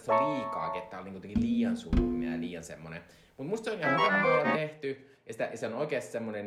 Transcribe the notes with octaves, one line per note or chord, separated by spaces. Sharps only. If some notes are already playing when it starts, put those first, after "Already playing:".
C#5 E5 A5 A#5 C#6
A#3
B3 F4
C#3 F3 C4 C#4 E4
G4 B4 E5 A#5 B5 C#6
G3 D4
B3 C5 C6 D6
C3 F#3 A3 A#3 C#4 D#4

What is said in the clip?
se on liikaakin, että tämä on niin jotenkin liian surullinen ja liian semmoinen. Mutta musta se on ihan hyvällä maulla tehty, ja, sitä, ja se on oikeasti semmoinen